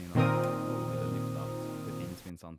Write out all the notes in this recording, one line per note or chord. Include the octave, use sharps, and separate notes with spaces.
A#2 D#3 C4 A#4 D#6